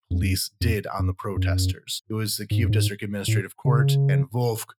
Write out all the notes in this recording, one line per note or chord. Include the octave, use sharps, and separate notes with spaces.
F2
F#2
F2
F#2
F#2
G#2
F#2
G#2
A2
C#3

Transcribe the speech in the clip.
police did on the protesters. It was the Kiev District Administrative Court and Vovk